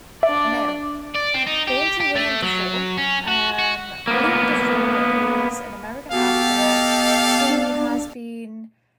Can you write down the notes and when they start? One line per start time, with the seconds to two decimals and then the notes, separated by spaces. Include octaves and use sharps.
0.23 D4 D5 E5
1.15 D5
1.34 C4
1.47 D#4
1.67 G4
2.00 G4
2.16 A3
2.43 F#3
2.98 C#4
3.28 F#4
3.59 F#4
4.08 A#3 B3
6.12 B3 F#4 G4 A4 F5
6.56 D#5
7.47 D4